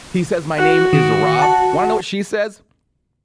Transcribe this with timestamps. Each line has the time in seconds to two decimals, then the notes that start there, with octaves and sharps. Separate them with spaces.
0.58 F#4 F#6
0.93 D#3
1.39 F#5 A5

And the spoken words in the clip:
He says, My name is Rob. Wanna know what she says?